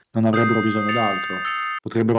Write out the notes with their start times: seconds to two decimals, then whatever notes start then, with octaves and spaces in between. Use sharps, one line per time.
0.33 D#6 G6 C7
0.89 A6 C#7 F7
1.45 E6 A6 C#7 F7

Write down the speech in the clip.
non avrebbero bisogno d'altro. Potrebbero